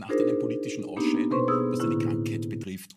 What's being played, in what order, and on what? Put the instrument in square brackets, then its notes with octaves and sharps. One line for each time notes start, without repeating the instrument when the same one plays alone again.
[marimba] D4 D#4 F4 G#4 A#4 C5
A#3 B3 D4 D#4 G4
B2 A4 B4 C5 C6 C#6
B3 G#4 D#6 E6
A2 D3 A#3 E4